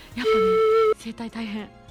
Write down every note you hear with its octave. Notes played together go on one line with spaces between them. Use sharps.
A4